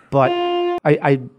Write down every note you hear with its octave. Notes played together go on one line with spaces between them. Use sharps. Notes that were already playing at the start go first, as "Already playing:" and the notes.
F4